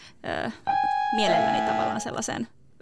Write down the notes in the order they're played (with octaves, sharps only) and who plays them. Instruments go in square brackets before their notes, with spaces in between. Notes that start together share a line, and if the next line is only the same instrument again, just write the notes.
[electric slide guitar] G5 [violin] G#5
[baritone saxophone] A2 [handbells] E5 F5